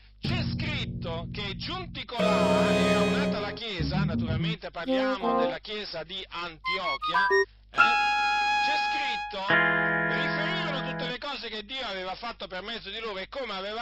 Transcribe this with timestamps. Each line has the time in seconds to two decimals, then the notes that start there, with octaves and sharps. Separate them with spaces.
0.24 F1 A#1
2.19 F2 B2 F#3 D#4 G#4 B4 D#5 E5
3.79 C#2 D3 G#3 C#4
3.93 D2 D#3 G3
4.12 D#1 A1 A#3
4.27 F1 C#2 G2 A#2
4.39 E3
4.86 C4
5.21 F3 A#3 C4
6.65 C6
6.84 C#6
7.02 D#6
7.14 B5 D6 G6 G#6
7.30 G4 A#6
7.78 G#5 E6 F6 E7
9.50 E3 G#3 F4